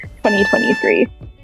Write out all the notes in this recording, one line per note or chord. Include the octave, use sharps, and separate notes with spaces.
A5